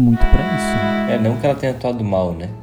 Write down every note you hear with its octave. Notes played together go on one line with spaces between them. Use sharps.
G#3 E4 F#4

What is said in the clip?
muito pra isso, né? É, não que ela tenha atuado mal, né?